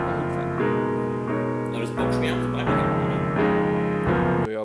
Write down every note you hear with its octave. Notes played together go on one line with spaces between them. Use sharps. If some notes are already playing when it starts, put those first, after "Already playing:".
Already playing: F#1 F2 F3
B2 G#3 D#4 A#4
B2 G#3 D#4 A#4 C#5
B1 B2 G#3 B3
F#1 F2 D#3 G#3 C#4
F2 C#3 G#3 D#4
F#1 F#2 F3 B3